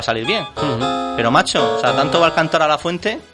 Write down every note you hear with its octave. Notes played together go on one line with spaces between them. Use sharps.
G#5 D6
A2 D#4 A4
C4 F4 G#4 A5
A3 A#3 D4 C#5
C2 C3 G#4 E5 A5 A#5
D#3 D4 E4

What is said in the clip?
a salir bien. Pero macho, o sea, tanto va el cantar a la fuente